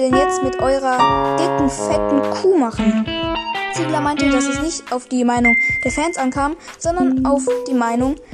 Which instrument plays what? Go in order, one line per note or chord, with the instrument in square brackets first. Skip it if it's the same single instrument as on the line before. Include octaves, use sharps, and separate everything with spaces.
[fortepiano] F#4
[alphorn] C#3 [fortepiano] A#5 D6
[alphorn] G#2
[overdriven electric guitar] A3
E4
A#5
G4
C3
C#4
[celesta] C7
[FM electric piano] C4
B4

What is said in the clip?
denn jetzt mit eurer dicken, fetten Kuh machen? Ziegler meinte, dass es nicht auf die Meinung der Fans ankam, sondern auf die Meinung